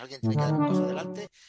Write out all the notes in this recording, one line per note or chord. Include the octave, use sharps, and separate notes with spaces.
A2
D3
D#3
D4
F#3